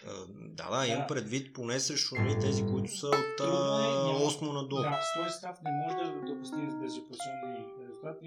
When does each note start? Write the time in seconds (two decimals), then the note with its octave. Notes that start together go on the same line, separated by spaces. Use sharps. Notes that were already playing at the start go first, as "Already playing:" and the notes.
2.15 G1 A2 C7
3.12 A4
4.77 D#6
4.92 E5
5.66 F#5
5.90 F#4
6.23 C4
6.53 D#4
7.20 F5
7.43 G4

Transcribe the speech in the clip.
да, да, имам предвид поне срещу нали, тези, които са от е, 8 надолу. Да, с този став не може да, да постигнеш безрепутационни резултати,